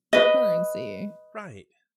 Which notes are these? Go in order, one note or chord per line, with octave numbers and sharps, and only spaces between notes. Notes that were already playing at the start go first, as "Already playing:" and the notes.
B4 D#5